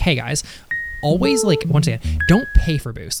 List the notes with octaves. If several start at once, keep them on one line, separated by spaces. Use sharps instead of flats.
A#6
F#3
A4
E3
D#2
G#6